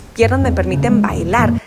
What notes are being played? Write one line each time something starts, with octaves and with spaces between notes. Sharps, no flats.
F#2
E2 C4
E1 C#3
G#3
D#1
F#2 A#2 E3 A#3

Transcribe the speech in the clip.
piernas me permiten bailar.